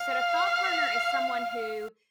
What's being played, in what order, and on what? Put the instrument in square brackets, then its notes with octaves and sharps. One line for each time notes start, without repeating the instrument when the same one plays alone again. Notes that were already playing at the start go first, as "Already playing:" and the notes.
Already playing: [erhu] F5